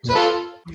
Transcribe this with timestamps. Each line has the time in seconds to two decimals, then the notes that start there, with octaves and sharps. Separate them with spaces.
0.10 B4
0.15 F4 A4